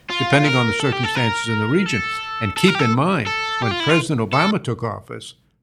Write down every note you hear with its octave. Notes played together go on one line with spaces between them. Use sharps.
F4
A#4
A4
G4
A4
A#4
A4
A4
A#4
G4
A4
A4
G4
F4
E4
F4
A4